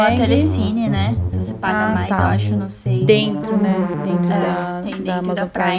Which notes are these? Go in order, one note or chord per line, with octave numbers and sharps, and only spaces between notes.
F#2
F#2
C#3
F#2
A2
F2
F#2
A2
F#2
G#2
F#2
F#2
G#2
B2
C#3
C#3
D3
A3
G#3
F#3
F3
D3
F3